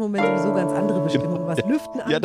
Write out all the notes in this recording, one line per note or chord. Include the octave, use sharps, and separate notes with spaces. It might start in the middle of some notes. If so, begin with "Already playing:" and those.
D3 A3 E4 A#4 C#5 D5 F5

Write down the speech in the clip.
Moment sowieso ganz andere Bestimmungen, was Lüften Ja, angeht.